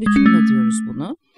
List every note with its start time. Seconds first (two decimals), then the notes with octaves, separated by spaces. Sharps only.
0.06 G#3
0.16 C#4
0.26 A3